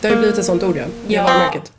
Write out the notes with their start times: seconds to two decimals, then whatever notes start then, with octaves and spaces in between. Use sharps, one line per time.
0.10 A#3
1.27 C4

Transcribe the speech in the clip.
Det har ju blivit ett sånt ord ja. Det varumärket.